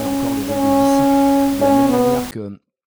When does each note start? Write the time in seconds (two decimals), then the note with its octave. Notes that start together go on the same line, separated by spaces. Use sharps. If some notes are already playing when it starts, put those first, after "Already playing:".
Already playing: C#4
0.49 C#4
1.61 C#4
1.89 B3